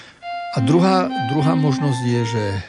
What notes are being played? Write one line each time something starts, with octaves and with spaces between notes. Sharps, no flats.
F5
C4
G5
C4
A5
A#4